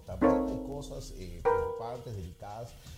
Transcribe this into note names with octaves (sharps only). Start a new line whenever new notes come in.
C4 D#4 A4 A#4 C#5 F5
A#4 B4 G5